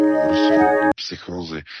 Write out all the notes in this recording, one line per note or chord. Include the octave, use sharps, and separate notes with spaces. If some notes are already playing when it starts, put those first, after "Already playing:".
Already playing: D#4 G#4 C#5
D#5
D#5
E5
F#5